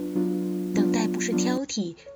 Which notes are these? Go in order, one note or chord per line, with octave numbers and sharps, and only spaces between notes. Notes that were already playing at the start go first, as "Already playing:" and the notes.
Already playing: F#3 B3 D4 F4
F#3 B3 D4 F4
F#3 B3 D4 F4
F#3 B3 D4 F4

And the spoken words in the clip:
等待不是挑剔，